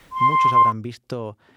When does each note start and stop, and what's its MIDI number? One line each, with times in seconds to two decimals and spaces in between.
0.13 0.67 84